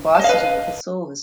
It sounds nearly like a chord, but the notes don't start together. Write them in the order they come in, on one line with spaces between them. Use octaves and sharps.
A5 D#5 F5 B4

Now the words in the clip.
gosto de ouvir pessoas,